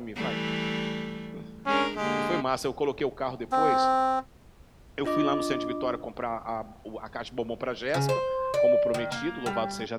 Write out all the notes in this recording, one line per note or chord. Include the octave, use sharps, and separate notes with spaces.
E3 G3 A3
G#3 C#4 D4 A#4
D3 G#3 A#3 G4
C4
D4 F4 D#5 D6
C#3
C5
D5
D#3
A#3
G3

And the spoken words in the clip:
mim, faz. E foi massa. Eu coloquei o carro depois. Eu fui lá no centro de Vitória comprar a, a caixa de bombom para Jéssica, como prometido, louvado seja